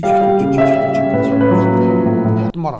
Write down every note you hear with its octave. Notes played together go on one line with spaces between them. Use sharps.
G3 F5
G3
C#3
C#4 E5
G3
C#4
A2 B4
C#4
B4
F#3
A#3
F3
A2
A2